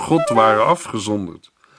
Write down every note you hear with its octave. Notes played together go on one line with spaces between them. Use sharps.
E5
D5
G4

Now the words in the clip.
God waren afgezonderd,